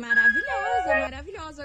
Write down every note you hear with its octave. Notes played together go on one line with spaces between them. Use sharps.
G#6
C#5 G5
F#5
C#5 D#5 G#5